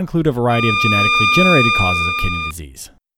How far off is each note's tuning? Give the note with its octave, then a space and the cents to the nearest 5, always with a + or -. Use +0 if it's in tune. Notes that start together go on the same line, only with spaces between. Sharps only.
D6 +45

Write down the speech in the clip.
include a variety of genetically generated causes of kidney disease.